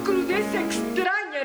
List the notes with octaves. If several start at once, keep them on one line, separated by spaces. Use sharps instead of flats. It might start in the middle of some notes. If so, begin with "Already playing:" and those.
Already playing: A#2 C#4
C#4
G#3
E4
A#3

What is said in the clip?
crudeza extraña